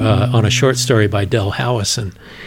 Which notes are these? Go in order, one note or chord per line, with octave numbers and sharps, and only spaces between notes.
C4
B2 B3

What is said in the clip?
uh, on a short story by Del Howison,